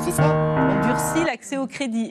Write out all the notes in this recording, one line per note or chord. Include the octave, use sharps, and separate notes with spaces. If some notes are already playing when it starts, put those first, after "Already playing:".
Already playing: D#2 D#3
D#3
C2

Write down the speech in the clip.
C'est ça? On durcit l'accès au crédit.